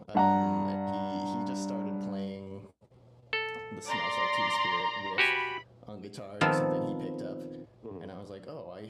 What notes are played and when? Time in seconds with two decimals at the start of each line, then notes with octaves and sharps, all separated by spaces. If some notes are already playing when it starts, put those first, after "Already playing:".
0.15 G2 F#5 A#5
3.33 A4
3.87 D5 A#5 C6
5.18 F#4 G4 G#5 B5
6.41 D#3 F3 B3 C4 A4